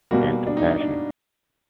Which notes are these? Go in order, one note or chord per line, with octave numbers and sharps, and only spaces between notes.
B2 G3 A#3 F#4
D4
D#4
D4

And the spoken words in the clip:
and compassion.